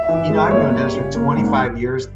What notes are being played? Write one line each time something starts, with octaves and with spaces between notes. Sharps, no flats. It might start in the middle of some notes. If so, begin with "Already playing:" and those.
Already playing: E5
E3
G#3
A#3 C#5
G3
C#3
A#3
G#2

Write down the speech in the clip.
you know, I've known Dennis for 25 years.